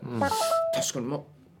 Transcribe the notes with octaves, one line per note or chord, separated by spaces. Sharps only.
C#4
A4
E5
E5